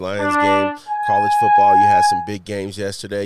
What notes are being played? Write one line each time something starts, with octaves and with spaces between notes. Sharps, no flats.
D4
G#5